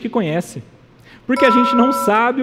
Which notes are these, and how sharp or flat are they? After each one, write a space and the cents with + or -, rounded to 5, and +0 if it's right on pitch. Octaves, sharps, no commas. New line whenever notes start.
C#5 +0 B5 +0 E6 +30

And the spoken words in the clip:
que conhece, porque a gente não sabe